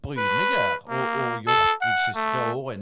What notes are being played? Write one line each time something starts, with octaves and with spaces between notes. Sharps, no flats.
B4
A#3
A4
F#5
A3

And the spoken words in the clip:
Bryne og, og gjort de siste årene